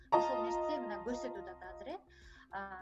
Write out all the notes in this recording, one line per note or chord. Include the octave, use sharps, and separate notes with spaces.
F4 D#5 A5 A#5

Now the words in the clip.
Ошол нерсе мына көрсөтүп атат азыр э.